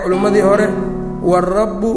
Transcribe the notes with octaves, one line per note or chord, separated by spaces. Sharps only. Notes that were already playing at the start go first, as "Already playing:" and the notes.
D2 G3 C4 F#4 G5
D2 F#3 B3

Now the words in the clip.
culimmadii hore wاrabu